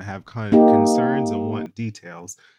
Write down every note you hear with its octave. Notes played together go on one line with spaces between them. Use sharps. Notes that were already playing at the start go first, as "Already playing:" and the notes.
A#3 D#4 G4